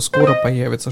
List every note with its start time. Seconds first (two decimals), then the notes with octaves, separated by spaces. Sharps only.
0.14 C5
0.20 C4
0.27 D#5